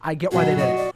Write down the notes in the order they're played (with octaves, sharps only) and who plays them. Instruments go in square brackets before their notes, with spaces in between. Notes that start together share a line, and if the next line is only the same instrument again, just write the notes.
[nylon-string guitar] F#2 B2 F#3 [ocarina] F#4
[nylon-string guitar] F#4 [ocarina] D#5
[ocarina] D5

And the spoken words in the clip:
I get why they did it.